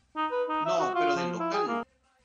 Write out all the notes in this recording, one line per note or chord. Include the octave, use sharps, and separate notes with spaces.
D#4
B4
D#4
E5
F#4
F4
F3
E4
G#4
A#3